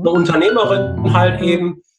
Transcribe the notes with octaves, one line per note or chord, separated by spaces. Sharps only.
F6
F#6
B2
F2
A2
C#2
F#3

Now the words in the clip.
einer Unternehmerin halt eben,